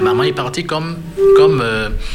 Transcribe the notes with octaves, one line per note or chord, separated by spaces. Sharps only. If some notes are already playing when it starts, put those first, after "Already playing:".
Already playing: F#4
G4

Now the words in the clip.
maman est partie comme, comme, euh,